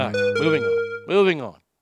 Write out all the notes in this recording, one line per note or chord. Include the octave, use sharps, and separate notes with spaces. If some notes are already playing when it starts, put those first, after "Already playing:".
Already playing: G#2
B4
A#4